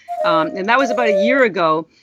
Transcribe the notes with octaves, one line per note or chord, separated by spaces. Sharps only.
F5
D#5
F5
D#5
D5